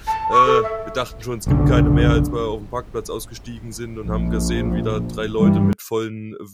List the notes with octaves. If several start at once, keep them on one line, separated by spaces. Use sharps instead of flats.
A5
C#6
A4
E5
F#1 B1 D3
A#1
G2 E3 G3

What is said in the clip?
Äh, wir dachten schon, es gibt keine mehr, als wir auf dem Parkplatz ausgestiegen sind und haben gesehen, wie da drei Leute mit vollen